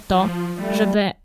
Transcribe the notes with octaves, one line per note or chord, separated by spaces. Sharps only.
F3
G3 A3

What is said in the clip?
to, żeby